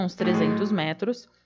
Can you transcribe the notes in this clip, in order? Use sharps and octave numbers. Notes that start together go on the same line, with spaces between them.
A2 F#3 G#3 A3